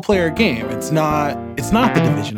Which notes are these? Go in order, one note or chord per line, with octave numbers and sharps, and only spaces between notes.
F2 F3 A#3 E4
E2
G3 C4 E4 G4
F2 A#2 G3 A#3 F4
A2 F3 A#3 D4 F4
A#2
C3
E3
D3 F3 A3 D4